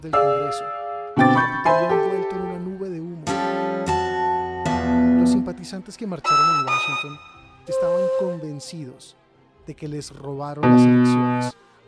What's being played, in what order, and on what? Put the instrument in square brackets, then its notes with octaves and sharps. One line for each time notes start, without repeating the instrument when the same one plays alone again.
[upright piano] G#4 D5 F5 E6
B2 D3 C4 G5 D6 A6
B5 C#6 G6
C5 E5 G#5 B5 C6
G4 A4
[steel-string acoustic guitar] F3 G3 C#4 G4 A4
F2 F#4 A5
E2 B2 F3 B4 E5 A5
[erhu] E6
D#6
[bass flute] C5
[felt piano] B2